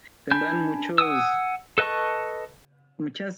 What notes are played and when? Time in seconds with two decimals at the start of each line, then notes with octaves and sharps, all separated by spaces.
0.31 D4 G#5 B5 G6
0.98 F#5 G#5 D#6 E6
1.78 A4 B4 D#5 A5 C#6